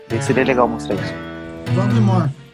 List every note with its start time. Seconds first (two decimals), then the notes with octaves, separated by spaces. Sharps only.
0.10 C#3
0.26 D2 D3
0.91 F#3
0.97 E2 E3
1.66 B2 B3
1.90 A#2 A#3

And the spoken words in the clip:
Daí seria legal mostrar isso. Voldemort,